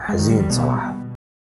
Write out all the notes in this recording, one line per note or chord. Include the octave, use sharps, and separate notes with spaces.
G#3
D#3
G3
G3
B2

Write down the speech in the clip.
حزين صراحة.